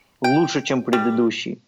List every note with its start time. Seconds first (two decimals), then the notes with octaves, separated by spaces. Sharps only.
0.24 G5
0.93 G3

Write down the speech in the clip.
лучше, чем предыдущий.